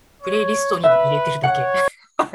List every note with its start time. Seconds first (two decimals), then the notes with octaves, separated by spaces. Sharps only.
0.22 C#5
0.82 B4 E5
1.43 C#5 F#5